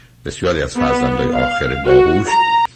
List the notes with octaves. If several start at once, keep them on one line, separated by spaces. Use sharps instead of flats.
B3
F5
F#4
A#5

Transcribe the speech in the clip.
بسیاری از فرزندهای آخر باهوش